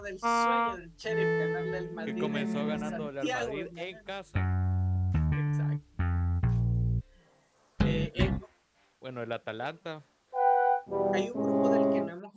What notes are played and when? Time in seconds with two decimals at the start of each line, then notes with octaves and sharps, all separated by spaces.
0.24 A#3
1.07 E3 A4
1.95 F#3 A3
4.35 F#2
5.14 D#2
5.32 D3
5.99 F2
6.43 A#1
7.80 F#1 D3 G#3
8.19 F#1 C2 A#2
10.35 B4 F#5 G5
10.88 E2 B2 G3
11.35 A2 C3 G#3 C#4